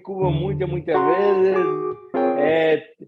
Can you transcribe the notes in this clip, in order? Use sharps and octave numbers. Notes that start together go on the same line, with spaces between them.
E2 D3
F#4 F#5 A#5 C6
F#4 G#4 D6
C4 F4 G#4 A#4 C#5 G5